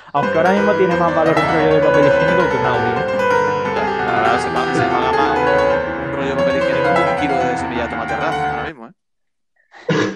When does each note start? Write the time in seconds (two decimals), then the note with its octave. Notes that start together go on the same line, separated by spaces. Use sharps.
0.16 B4
0.23 G2 C5
0.34 C5
0.40 G2
0.45 A#4
0.57 E3 B4
0.75 E3
0.91 E2 C5
1.08 E3 D5
1.25 C#3 D#5
1.37 E5
1.43 E2 F5
1.49 F#5
1.60 D2 C#5
1.71 C#5
1.77 E3
1.83 B4
1.94 C3 C#5
2.03 C5
2.11 D2 B4
2.20 C5
2.28 C2 B4
2.40 A#4
2.46 C2 A4
2.62 A#2 F#4
2.74 G4
2.79 A#2
2.85 F#4
2.96 G2 C5
3.08 C5
3.13 G2
3.19 B4
3.30 D3 A#4
3.47 D3
3.65 C2 A4
3.76 G#4
3.82 C2
3.87 G4
3.99 B2 F#4
4.08 F4
4.16 B2 F#4
4.25 G4
4.33 E2 G#4
4.44 G4
4.50 E3
4.56 G4
4.67 C3 F#4
4.79 F4
4.84 E2
4.90 A4
5.02 D2 A4
5.13 G#4
5.19 D#3
5.25 F#4
5.36 C3 B4
5.47 C#5
5.53 D2
5.58 C#5
5.70 E2 C5
5.87 E3
6.04 C#3
6.21 E2
6.38 F2 C#5
6.50 C#5
6.55 E3
6.61 C5
6.72 C#3 B4
6.84 F5
6.90 F2
6.96 E5
7.07 E2 G5
7.18 F#5
7.24 E3
7.29 F5
7.40 C3 F#5
7.58 E2
7.75 D#2
7.92 D#2
8.09 D3 G5
8.21 F#5
8.26 D3
8.32 F#5
8.44 D2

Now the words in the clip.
Aunque ahora mismo tiene más valor un rollo de papel higiénico que un Audi, ¿eh? Sin duda. Ahora se, pa- se paga más un, un rollo de papel higiénico que un kilo de semilla de tomate RAF, ahora mismo, ¿eh?